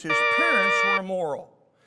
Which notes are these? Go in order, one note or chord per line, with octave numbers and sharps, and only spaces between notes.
A#4 D5 D6